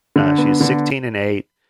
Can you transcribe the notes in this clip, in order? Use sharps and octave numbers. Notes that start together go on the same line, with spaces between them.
D3
B3
D3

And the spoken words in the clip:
Uh, she is 16 and 8